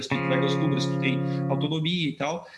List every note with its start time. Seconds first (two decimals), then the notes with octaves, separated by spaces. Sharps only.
0.11 C#3 F3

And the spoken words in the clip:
tu entrega os números, tu tem autonomia e tal.